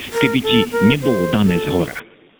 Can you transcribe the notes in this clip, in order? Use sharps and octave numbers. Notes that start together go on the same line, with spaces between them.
A#4
A4
A#4
C5
A4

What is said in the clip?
keby ti nebolo dané z hora.